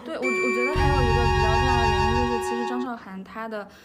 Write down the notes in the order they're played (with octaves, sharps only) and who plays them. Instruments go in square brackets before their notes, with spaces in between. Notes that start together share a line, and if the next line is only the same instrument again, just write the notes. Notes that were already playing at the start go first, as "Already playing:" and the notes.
[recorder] F#4 [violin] D7
[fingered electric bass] F1 C#2 [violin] G#5 A#5